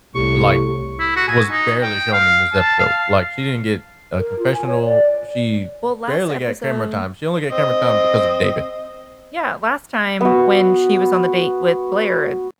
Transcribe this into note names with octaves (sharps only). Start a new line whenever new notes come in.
C2 A2 G4 C#6
E4
F#4
G#5
D#4
G5
F5
A5
F5
A#4
F4
G#5
C#5
D5
C4 D#5
B3 F#4